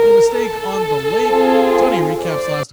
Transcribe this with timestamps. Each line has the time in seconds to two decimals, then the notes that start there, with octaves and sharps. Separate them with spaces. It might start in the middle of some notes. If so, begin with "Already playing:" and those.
Already playing: A#4
0.35 A4
1.29 C4 F4 G#4
2.23 C5 D5